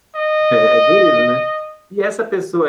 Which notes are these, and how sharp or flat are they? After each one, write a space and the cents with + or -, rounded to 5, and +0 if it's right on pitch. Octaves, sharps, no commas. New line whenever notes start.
D#5 -15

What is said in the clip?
É, é doído, né? E essa pessoa